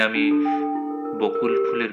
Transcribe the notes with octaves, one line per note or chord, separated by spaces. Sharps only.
D4
A4
G5
A4
E4
A#4
A#4
A#4
A#4
G4
A#4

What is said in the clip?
আমি বকুল ফুলের